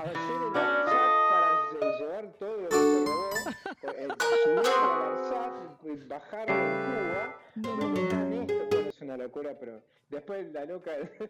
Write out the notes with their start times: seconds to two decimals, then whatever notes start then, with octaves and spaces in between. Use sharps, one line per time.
0.15 E3
0.54 B3 C#4 D4 F#4
0.87 F4 A4 D#5
1.82 D#5
2.71 D4 F#4 A4
3.06 C6
3.32 A5 B5
4.20 A#4 G#5 F#6
4.64 B3 C4 F#4 G#4
6.48 C#3 G3 A3 G4 A4 B4 C7
7.64 C4
7.81 D4
7.96 F#3
8.10 F#2
8.49 G#4
8.71 G#4